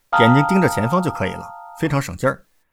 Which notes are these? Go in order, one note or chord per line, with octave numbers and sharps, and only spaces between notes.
F5 G5 A5 A#5 D#6 F6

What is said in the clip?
眼睛盯着前方就可以了，非常省劲儿。